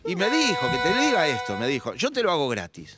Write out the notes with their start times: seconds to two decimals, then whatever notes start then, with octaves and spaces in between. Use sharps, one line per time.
0.19 B4 F#5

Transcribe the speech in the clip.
Y me dijo, que te diga esto, me dijo, yo te lo hago gratis.